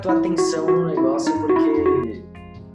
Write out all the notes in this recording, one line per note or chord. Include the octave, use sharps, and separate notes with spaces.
E4
F#4
F#4
E4
D#4
F#4
E4
F#4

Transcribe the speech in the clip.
tua atenção no negócio, porque